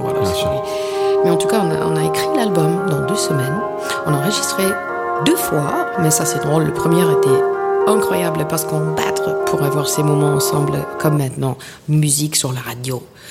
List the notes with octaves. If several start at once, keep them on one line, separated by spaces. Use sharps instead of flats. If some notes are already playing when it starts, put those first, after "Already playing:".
Already playing: D#4 G4
C5
G#3
D#4
G4
D#4
G4
A#4
C4
D#4
G4
C#4
F4
C5
G#3
C#4
F4
C#4
F4
A#3
A#3
C#4
F4
A#3
F4
G#4
G3
A#3
F4
G4
A#4
D#4
D#4
G4
A#4
C#4
F4
G#4
G3
C#4
F4
G#4
C#5